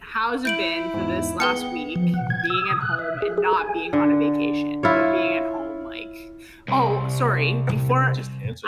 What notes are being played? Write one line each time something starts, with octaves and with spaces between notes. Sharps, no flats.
E4 G6 D7 F#7
E2 G#2
B3 G#4 B4 G5 C#7
F3
F#5
G#6
E6
D#6
F#6
E5
G#4
G#4
G#5
D3
E4 F4 C#5
C2 C3